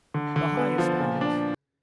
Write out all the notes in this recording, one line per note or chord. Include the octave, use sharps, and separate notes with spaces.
D3
D3
B3
F3
A#2
D4